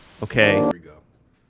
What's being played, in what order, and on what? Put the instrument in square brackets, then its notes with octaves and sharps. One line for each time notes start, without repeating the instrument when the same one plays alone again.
[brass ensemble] D#2 D3 F3 A#3 D4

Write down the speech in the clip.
okay Here we go.